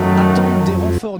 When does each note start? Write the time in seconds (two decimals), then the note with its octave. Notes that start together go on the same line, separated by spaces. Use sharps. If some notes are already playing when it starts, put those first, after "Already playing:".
Already playing: F#2 D#3 F#3 A3
0.69 F2